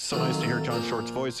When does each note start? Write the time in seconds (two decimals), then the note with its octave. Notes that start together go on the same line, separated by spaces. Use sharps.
0.12 F2 D#3 F#3 A3 F4
0.41 A4
0.71 A#2 F3 A#3 C5